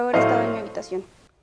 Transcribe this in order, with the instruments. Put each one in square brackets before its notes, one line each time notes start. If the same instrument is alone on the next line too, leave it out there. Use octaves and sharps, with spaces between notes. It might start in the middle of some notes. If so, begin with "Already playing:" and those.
[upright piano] A2 F#3 A3 C4 D#5 F5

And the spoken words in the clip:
ahora estaba en mi habitación.